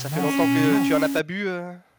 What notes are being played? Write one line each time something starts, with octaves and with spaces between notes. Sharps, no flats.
C#4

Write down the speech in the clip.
Ça fait longtemps que évident. tu en as pas bu, euh,